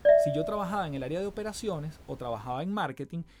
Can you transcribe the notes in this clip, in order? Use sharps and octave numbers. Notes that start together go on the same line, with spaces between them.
D5 E5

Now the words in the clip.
Si yo trabajaba en el área de operaciones o trabajaba en marketing,